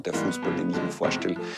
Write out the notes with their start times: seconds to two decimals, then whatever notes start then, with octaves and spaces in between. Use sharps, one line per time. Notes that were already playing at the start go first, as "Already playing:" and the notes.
0.12 G#2 E3 G3 A#3
0.28 B3
0.43 F2 C#3 F3
0.73 F2 D3 F3 G#3
1.03 E2 B2 G#3 C4
1.19 E4
1.36 F3 A3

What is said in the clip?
der Fußball, den ich mir vorstelle,